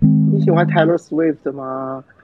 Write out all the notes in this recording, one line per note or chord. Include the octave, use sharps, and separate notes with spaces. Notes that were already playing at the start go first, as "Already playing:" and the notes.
D#3 G#3 C4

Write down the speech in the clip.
你喜欢 Taylor Swift 吗？